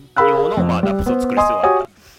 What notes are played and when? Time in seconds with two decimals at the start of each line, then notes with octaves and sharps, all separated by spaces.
0.16 G#4 A#4 F5 B5 E6 F#6
0.57 F2
0.83 G3
1.06 B3 C5
1.37 D#5 G#5 C6 D#6
1.63 F#4 G4 C#5 G#5 D#6